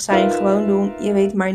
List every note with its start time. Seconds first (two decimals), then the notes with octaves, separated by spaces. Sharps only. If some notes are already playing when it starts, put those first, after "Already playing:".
0.11 D#4 F4 A#4 B4 E5 F5